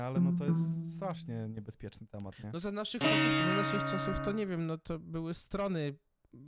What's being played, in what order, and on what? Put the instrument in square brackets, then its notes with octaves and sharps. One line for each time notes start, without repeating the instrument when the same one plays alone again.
[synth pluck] F3
E3
[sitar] C#3 D#4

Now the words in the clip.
Ale no to jest strasznie niebezpieczny temat, nie? No za naszych czasów, za naszych czasów to nie wiem, no to były strony